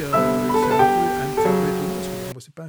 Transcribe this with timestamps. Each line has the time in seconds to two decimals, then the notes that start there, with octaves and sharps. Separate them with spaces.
0.13 D3 G3 B3 E5 E6
0.49 B5
0.54 A4 A5
0.63 B4 B5
0.70 A4 A5
0.79 G4 G5
1.37 A4
1.45 C#3 F#3